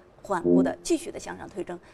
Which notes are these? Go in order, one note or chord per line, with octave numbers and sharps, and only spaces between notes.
F2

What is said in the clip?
缓步的继续的向上推升，